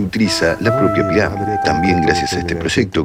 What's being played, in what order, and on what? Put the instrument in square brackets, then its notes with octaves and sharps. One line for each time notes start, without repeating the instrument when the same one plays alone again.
[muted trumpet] E4
E5
G5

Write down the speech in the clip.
utiliza la propia pirámide. También gracias a este proyecto